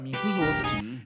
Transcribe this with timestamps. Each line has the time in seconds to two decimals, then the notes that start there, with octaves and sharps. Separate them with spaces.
0.14 G4 B4
0.41 E1 B1 D4 A#4
0.64 D#4 G#4 G#5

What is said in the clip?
mim e pros outros. Sim.